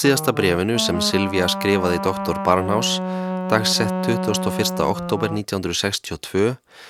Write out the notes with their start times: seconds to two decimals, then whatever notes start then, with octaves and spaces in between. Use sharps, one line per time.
0.03 E3
0.12 D#3
0.32 D3
0.73 A3
0.93 G#3
1.12 G3
1.32 G3
2.53 F#3
3.73 F#3
4.93 F3
5.14 E3